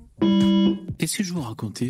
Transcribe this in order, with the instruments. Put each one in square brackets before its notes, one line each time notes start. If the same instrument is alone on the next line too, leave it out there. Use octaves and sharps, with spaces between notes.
[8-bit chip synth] G3 E4